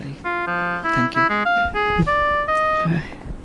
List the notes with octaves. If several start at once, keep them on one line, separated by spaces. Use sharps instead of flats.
F4
F3
E4
E4
G#3
F5
G#4
D5
D#5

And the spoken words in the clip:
life. Thank you.